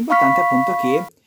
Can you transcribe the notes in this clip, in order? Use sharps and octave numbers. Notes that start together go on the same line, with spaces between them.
F5 B5 C#6 F6 B6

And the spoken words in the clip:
importante è appunto che